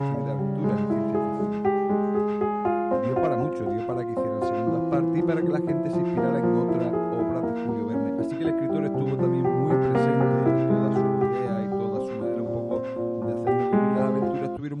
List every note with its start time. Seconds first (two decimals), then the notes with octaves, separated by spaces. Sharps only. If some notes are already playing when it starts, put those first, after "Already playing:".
Already playing: C#3
0.15 C#3
0.39 G3
0.64 G#3
0.90 E4
1.14 G#4
1.39 G#3
1.65 G4
1.90 G#3
2.15 G#4
2.41 G#4
2.65 F4
2.91 C4
3.16 F4
3.40 F4
3.66 F4
3.91 F4
4.17 C4
4.42 F4
4.67 E3
4.92 E3
5.18 F3
5.42 F3
5.67 E4
5.93 F3
6.17 A#3
6.43 F3
6.69 E4
6.93 G#4
7.19 E4
7.43 A#3
7.69 A#3
7.93 C#4
8.18 E4
8.45 E4
8.69 G3
8.94 C3
9.19 F3
9.44 G4
9.70 C3
9.95 A#3
10.21 C3
10.46 E4
10.70 G#3
10.95 G4
11.21 G4
11.46 G3
11.71 G4
11.96 C4
12.21 A#2
12.46 A#2
12.71 C4
12.96 A#2
13.22 A#2
13.47 G4
13.73 G#3
13.97 C4
14.22 F4